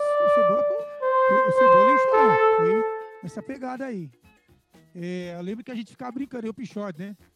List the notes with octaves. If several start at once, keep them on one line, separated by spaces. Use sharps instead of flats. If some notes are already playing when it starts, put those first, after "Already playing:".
Already playing: D5
C5
C5
A4